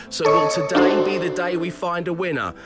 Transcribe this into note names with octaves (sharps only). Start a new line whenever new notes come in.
A4 C#5 D#5 C#6
D4 D#4 F#4 A4 C5